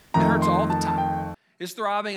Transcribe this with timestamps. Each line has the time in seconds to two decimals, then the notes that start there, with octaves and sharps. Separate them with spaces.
0.14 F2 D#3 A3 A#5
0.42 C6
0.70 A5
0.88 A5
0.98 G5